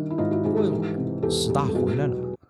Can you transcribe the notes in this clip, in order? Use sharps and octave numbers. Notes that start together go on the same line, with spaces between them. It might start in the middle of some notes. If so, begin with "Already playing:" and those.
Already playing: D#3 G3 D4 E4
E4
G#2 D#4 F4
E4 F#4
G#2 F#4 G#4
G4 A4
E3
C3
E2 G4 A4
G3
A4
B2 F#4 G#4
F#3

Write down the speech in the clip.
过一会儿，石大回来了，